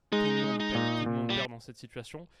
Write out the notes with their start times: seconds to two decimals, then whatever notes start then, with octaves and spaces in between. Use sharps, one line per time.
0.12 G#3 D#4
0.44 G#3
0.60 D#4
0.75 A#2
1.06 A#2
1.30 G3